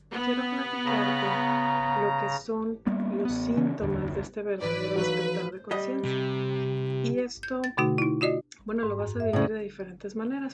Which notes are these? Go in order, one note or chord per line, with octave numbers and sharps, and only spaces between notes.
B3
C#3 A#5
G3 A#3 B3
A1 B3
C#3 E3 C#4
D1 E2 D3
F1 C#2
G#2 E3 B4 D5
F3 F#3 A3 B4
G3 D#5
C3
G6
A6
B2 D3 A3 D#4 F#4
D#4 E4
F4 F#4 D5 D#5
G#2
F#2
E5
A2 C#3 C5 D5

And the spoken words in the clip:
quiero platicarte lo que son los síntomas de este verdadero despertar de conciencia. Y esto, bueno, lo vas a vivir de diferentes maneras.